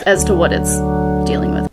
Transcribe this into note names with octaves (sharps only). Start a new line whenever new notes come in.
D2 D3 F#3